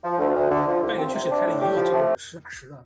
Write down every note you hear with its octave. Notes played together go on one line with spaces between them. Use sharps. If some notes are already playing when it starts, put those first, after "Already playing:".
F3
D2
D2
D3
F3
C2
C4
C3
D4
A2
G4
F3
A3